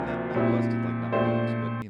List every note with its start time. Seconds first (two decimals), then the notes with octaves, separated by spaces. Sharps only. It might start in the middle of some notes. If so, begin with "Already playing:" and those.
Already playing: D2 C3 F3 A#3 D4
0.34 A#2 G3 C4 E4
1.12 A#2 A3 D4 G4 C5